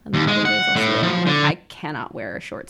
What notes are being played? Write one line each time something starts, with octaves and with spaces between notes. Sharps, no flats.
D#2
G#3
F#5
A2
F3
D3